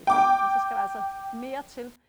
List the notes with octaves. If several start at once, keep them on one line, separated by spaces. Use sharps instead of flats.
G5 D6